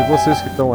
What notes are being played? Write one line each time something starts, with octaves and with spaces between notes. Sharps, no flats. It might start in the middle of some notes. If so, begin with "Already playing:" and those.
Already playing: E5 G5
G#5
G5